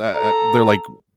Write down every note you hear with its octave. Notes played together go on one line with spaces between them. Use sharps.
A4 A#5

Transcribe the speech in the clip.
uh, they're like